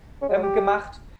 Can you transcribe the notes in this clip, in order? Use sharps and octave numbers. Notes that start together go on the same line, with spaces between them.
C#4
G#3
F#3
G4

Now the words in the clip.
ähm, gemacht.